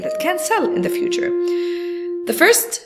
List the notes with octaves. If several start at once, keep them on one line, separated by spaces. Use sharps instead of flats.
D#5
F4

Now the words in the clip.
that can sell in the future. The first